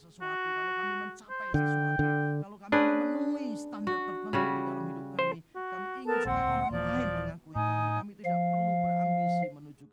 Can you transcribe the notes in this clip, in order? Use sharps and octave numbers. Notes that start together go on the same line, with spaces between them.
F#4
C5
D3 G5
D3
C#4 D4 G#4 B4
F#4
C#3 G3 F#4
C5
F#4
B3 A4 A#4 A5
A#1 D#2 C4 F#5 C6
D2 A#2
D#1 E3 F3 B3 D5
A2 D#4 G#5 D#6
F3 F5